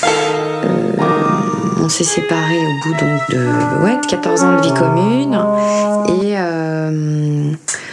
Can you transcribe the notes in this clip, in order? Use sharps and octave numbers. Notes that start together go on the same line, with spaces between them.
D#3 A4 A#4 F5
D#3 A#5 D6
A2
G#4
A#5
E5
D4
A4
C#4
C3
G#3